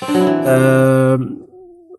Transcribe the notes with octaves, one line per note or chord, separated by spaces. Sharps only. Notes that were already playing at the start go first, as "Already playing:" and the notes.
C4
D4
F#3
E4
E3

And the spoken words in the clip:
E,